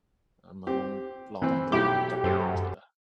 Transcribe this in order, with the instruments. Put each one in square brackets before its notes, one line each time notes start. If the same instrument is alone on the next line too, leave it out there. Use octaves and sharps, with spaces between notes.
[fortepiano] C4 G4
E3 C4
[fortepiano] B1 E4 D6 [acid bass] G4
[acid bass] F#2 [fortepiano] G4 A4 C5